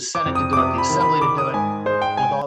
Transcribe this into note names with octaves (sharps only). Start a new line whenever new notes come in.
D6
F2
D#6
D6
C3 D#6
B5
D#3
B5
D#3 D6
D#6
G#2 G#5
G#3 C5
G5
G#5